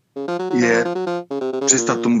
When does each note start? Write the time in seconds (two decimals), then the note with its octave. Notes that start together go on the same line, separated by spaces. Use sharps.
0.16 C#3
0.28 F3
0.39 F#3
0.50 F#3
0.62 F3
0.73 F3
0.85 F3
0.95 F#3
1.07 F3
1.30 C#3
1.41 C3
1.53 C3
1.61 C#3
1.70 C3
1.78 A#2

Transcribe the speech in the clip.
je přestat tomu